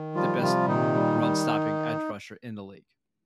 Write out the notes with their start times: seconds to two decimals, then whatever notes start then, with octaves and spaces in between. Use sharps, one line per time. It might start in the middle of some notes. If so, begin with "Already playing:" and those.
Already playing: D#3
0.15 F3 G3 F4
0.41 C3 F3 F4
0.67 A#2 D#3 D#4
0.94 G3
1.21 G3